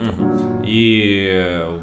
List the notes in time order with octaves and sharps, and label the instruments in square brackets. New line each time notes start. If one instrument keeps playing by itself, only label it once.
[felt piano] G2 A#2 D#3 F#3